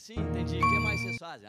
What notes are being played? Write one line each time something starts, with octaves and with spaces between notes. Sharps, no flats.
E2 A#2 D#3 A#3
C#6 D7